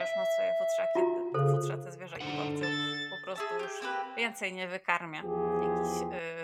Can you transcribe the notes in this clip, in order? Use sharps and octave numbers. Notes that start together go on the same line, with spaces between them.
E5
F4 F#4 A#5
C#3 A4 C5
D3 D#4 C5 F#5
A4 A6
G#4 E5 A5
G4 G6
A#3 C4 G4 B4
E2 F3 G4 G#4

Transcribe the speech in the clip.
już mam swoje futrzaki, futrzate zwierzaki, babciu, po prostu już więcej nie wykarmię jakichś yy,